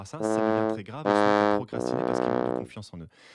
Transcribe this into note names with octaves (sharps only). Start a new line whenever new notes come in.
A2
G#2
B1